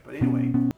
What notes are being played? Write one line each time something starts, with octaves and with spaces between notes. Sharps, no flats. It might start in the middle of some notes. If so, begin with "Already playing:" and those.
B2 B3 C#4
B2 B3 C#4